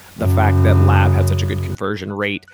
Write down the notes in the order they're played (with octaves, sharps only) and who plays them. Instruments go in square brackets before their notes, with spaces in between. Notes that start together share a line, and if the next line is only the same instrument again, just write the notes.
[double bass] F#2 C#3